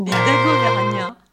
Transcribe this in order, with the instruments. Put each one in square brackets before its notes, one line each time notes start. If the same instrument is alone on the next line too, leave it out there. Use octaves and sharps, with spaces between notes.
[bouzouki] A#2 [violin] A#4 [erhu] C5